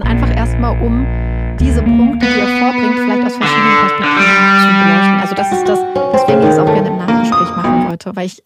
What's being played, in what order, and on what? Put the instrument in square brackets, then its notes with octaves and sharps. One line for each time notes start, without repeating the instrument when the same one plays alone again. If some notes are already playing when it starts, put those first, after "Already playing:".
[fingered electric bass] A#1
D2
A#3
[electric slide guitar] B3
[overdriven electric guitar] D3
D3
G3
[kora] G5
F#4
F#4
C#4
C4
C#3
D#3
A3
[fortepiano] A#3
D#6
B1